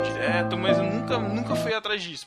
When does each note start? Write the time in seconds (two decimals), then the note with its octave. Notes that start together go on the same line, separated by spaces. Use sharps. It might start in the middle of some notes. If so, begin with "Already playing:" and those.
Already playing: A1 C5
0.27 A2
0.68 E3 D5
1.09 A1
1.50 E3 D#5